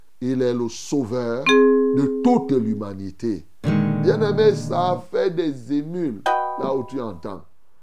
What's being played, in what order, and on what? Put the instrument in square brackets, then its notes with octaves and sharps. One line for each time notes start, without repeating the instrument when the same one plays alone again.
[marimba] C4 G#4
[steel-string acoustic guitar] A#2 D3 D#3 G#3
[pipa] F#4 B4 D#5 G5